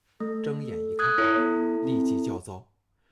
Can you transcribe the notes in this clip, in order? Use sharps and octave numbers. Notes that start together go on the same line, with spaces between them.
A3 A4
D#6 F#6 G#6
E4 A4 C#5
B3
C4